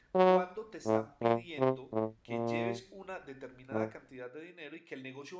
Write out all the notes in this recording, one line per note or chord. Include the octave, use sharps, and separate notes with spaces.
F#3
A2
A#2
C3
A2
A#2
A2